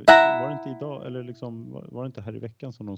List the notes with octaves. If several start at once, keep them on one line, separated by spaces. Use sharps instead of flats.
E4 E5 F#5 A#5